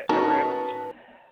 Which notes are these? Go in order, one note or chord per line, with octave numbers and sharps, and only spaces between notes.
C#4 D#4 F#4 A#4 B4 A5